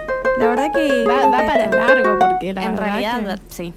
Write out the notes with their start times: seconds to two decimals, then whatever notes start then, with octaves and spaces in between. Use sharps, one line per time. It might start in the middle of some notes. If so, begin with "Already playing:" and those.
Already playing: D#5
0.08 C5
0.25 C5
0.41 A4
0.57 G#5
0.74 C#5
0.89 C#5
1.06 G#4
1.23 A5
1.38 D#5
1.55 E5
1.72 C5
1.88 C5
2.04 F#4
2.21 F#5